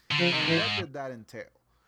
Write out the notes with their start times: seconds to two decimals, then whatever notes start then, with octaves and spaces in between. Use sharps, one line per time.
0.12 D3
0.20 C#3 F3
0.33 C3
0.41 G2
0.47 G#2 E3